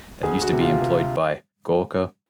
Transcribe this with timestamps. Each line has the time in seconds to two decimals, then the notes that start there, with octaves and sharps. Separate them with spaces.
0.23 D2 G#4
0.42 F#4
0.52 C3
0.61 F4
0.81 C3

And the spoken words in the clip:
they used to be employed by Gawker,